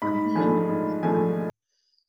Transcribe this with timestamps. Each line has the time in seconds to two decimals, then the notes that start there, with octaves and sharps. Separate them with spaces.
0.02 G#2 B5
0.35 F3 A3 D4 G#5
0.69 G#2
1.03 F3 A3 D4 G#5